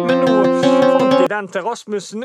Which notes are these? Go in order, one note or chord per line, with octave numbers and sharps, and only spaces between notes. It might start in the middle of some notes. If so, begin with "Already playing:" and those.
Already playing: F3
C4
C4
C4
C4 C#4
C4
C4
C#4